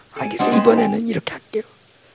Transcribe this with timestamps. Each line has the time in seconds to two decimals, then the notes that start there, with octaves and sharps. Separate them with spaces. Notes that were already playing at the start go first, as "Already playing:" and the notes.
0.16 A4 G#5
0.39 G3 G#3 D4 G4 C5 F#5
0.52 G#3 B3 C4
0.66 D#4 C5 C#5
0.77 G5 G#5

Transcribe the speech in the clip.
알겠어요. 이번에는 이렇게 할게요.